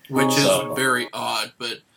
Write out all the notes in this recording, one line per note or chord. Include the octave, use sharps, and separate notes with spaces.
C3 C4 D#4 G#4 C#5